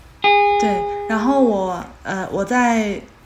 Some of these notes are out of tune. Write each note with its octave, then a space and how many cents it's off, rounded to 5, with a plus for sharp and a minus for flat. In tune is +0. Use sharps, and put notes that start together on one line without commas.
G#4 -30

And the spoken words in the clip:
对，然后我呃我在